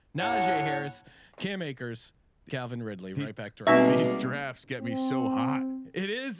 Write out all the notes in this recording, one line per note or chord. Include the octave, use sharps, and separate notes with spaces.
D#2 A2 D4 C#5 F#5
B2 G3 G#3 A#3 C4 D#4 E5 C#6
C4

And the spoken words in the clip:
Najee Harris, Cam Akers, Calvin Ridley. These- right back to Ryan. These drafts get me so hot. It is.